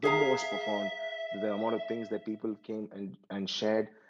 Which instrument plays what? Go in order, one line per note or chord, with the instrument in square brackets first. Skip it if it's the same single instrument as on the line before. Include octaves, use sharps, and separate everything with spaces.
[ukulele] G#4 F5 A#5 [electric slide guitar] E5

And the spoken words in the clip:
the most profound the amount of things that people came and, and shared.